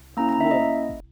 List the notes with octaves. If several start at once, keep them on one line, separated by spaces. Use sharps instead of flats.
A#3 C#4 E4 A#5
A#5
E5
D#5